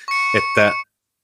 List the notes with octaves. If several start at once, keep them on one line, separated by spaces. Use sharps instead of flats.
C#6 C#7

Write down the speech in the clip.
että